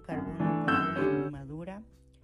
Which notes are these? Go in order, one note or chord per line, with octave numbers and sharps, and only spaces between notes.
F#2
E3 A3 D4
F#2 E6 G6
D3 G3 C#4